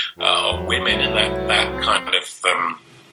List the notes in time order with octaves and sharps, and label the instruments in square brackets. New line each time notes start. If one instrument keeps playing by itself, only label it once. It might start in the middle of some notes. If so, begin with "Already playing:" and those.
[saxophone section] F2
[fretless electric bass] E2 F3 [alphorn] F#3
[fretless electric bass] C2 G#3 [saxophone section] A2 F3 [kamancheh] E4 B4
[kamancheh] C4